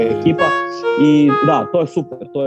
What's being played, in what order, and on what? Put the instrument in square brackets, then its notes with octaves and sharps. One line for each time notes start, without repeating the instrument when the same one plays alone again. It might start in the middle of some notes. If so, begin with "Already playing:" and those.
Already playing: [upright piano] D#3 F4
G#4
F4
[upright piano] F4 [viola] C#5
[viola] A#4
G#4